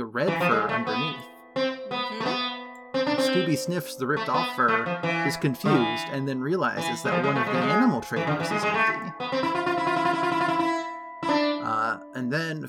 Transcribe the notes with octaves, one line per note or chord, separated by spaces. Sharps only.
E3
F3
G#3
A3
B3
C4
B3
A3
B3
C4
D4
C4
A3
B3
A3
F3
E3
D3
E3
E3
G#3
F3
G#3
A3
G#3
F3
G#3
E3
D3
E3
G#3
G#3
A3
B3
C4
E4
F4
F4
E4
F4
E4
F4
E4
F4
E4
F4
E4
E4
E4
D4